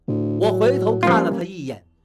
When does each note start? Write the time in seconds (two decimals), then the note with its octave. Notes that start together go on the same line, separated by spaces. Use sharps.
0.08 D2 A2
0.41 F#3
1.03 F3 G3 A#3 C#4 F4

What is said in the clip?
我回头看了他一眼，